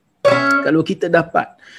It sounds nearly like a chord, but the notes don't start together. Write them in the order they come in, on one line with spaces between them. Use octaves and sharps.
C#5 E5 C#4